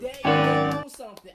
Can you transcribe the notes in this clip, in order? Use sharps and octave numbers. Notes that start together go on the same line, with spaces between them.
G#1 C#4 A#4 D5 F#5 G5